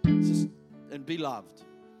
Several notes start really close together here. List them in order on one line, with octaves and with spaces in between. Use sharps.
E3 D4 G#3